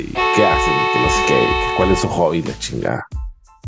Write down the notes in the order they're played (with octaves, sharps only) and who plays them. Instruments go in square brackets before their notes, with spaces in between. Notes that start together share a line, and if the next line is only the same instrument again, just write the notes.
[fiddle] F#4 A4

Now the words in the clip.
y qué hacen y que no sé qué, cuál es su hobby, la chingada.